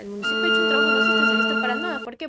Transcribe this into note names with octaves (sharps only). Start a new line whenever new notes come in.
A3 F6